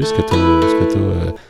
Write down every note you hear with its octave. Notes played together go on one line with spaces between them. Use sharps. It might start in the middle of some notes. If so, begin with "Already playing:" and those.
A3
E4 B4
A3